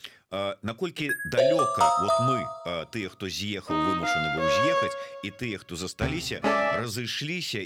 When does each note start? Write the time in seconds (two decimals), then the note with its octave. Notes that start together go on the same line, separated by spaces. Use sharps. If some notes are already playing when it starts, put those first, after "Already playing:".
1.09 G#6
1.38 C5 C#5 E5
1.59 D6
1.81 F5 A#5 D#6 E6
2.08 E5 D#6
3.69 D#4
4.05 F5
4.40 C#5
6.01 D2 C3
6.44 G#3 C#4 A4 D5 E5 G#5 A5 D6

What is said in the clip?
наколькі далёка вот мы тыя хто з'ехаў вымушаны быў з'ехаць і тыя хто засталіся разышліся